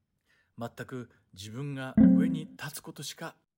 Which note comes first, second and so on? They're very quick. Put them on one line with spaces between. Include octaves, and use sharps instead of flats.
A3 C4 F#3